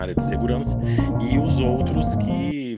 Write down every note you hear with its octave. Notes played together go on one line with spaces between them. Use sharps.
C#2
C#3 A#3
C#2
C#3
A#1
A#2
A#1 C#4
A#2 C#4
F1 A#3
F2 C#3 C#4
F1 A#3
F2 C#3 F3
G#1 A#3
A#3
G#2
G#3
F3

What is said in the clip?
área de segurança e os outros que